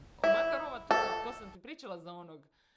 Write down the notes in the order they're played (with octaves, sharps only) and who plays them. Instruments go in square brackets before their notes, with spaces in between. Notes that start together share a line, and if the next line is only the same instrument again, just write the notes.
[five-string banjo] E4
A4